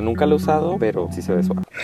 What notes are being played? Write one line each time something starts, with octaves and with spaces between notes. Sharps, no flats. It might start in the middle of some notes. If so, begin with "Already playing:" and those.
Already playing: F2
F#3
D3
A#3
F2
F#3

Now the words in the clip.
Nunca la he usado, pero sí se ve suave.